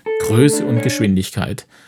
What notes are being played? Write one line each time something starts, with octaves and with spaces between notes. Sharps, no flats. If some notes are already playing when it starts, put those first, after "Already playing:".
A4
A3
D4
C#5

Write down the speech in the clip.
Größe und Geschwindigkeit.